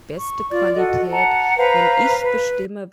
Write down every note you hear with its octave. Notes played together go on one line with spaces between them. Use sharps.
C#6
F4 D5
F#4 A4 D#5 F#5
F#5 A5 A#5
B4 C5 F5 A#5
B4